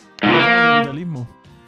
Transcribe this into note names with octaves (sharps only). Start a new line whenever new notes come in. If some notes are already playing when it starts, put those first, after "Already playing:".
G#2
A#2
E3
A#3